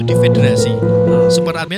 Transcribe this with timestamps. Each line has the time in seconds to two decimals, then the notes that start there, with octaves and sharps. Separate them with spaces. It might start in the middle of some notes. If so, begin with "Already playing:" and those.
Already playing: A#2
0.09 F3 B4
0.33 A2 B4
0.58 A2 A#4
0.82 F3 B4
1.06 F3 B4